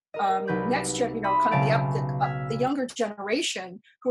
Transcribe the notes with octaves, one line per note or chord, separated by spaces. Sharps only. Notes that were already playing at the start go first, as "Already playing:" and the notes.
A#4 D#5
C2 F#3 D#4 G4 B4 G6
E5 B5 C6 D#6
B1 C#3 C4 F5 A5 D7
C#4
E6 F6 G#6 B6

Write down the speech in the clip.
Um, next gen, you know, kind of the up the, uh, the younger generation who